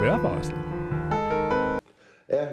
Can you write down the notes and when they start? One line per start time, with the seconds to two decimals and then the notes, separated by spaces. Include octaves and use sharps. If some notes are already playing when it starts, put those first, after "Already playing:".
Already playing: D#2 B4
0.12 F3
0.31 D3
0.52 F3
0.71 F3
0.91 D#2
1.11 G#3 A4
1.30 D#3 A#4
1.51 C4 B4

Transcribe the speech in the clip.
vejrvarsel. Ja,